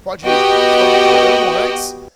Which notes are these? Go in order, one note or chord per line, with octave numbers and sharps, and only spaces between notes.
B3 F#4 G4 D#5 G5